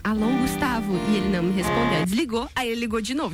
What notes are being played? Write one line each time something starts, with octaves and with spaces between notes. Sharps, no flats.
E3 G3 B3 D4 G4
E3 A3 D4 F4 A#4
C#3 F3 G#3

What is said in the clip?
Alô, Gustavo. E ele não me respondeu. Aí desligou, aí ele ligou de novo.